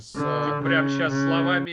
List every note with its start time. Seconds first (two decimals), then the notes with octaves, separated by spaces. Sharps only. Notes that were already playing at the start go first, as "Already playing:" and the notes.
0.16 D3
0.62 C#3
1.09 C#3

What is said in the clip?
с... Ты прям сейчас словами